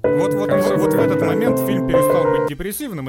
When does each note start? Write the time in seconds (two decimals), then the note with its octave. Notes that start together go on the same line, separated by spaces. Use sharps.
0.04 D3 B4
0.27 D3
0.51 G3 C#5
0.67 B4
0.76 D#3
0.84 A#4
0.98 C#3 B4
1.22 A3
1.47 C3 C5
1.70 C3
1.94 D3 C5
2.10 B4
2.17 D3
2.25 A#4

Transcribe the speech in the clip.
Прям. Вот, вот, Концовка, вот, вот в этот да. момент фильм перестал быть депрессивным